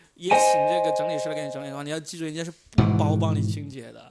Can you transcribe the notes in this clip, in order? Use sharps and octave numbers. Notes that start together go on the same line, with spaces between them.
C5 D#5 G#5
G#2 B2 D#3 E3